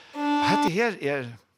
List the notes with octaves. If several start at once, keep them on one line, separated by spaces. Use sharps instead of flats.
D4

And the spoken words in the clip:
Og dette her er